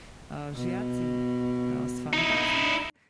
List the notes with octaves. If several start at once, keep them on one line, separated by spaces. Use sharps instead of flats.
B2
D#4 E4